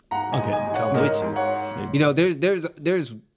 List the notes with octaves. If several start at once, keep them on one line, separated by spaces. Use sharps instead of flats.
G#2 F#5 A#5
D#5 G#5
G#2
D#5 G#5
G#2
C#5 F#5
C#5
G#2 A#4 D#5
G#2
C#5 F#5